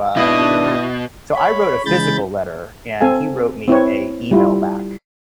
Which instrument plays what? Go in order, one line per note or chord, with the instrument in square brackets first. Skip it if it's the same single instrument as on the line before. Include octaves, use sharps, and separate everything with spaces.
[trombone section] G#1 D4 [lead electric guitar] B2 [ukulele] E4 [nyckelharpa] D#5
[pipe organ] C#5 B5
C#3 E3 G#3 B5 G6 A6
[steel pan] C4 A4 F5 G#5
C4 E4 B4 C#5
G3 E4 F4